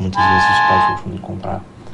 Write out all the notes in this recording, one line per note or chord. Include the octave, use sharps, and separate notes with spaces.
G#5 A5 C6